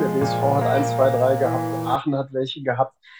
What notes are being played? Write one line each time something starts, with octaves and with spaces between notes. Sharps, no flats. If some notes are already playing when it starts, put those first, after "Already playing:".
Already playing: F3 G#3
A#2
A#3
A#3
E3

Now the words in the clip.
Der WSV hat 1, 2, 3 gehabt, Aachen hat welche gehabt,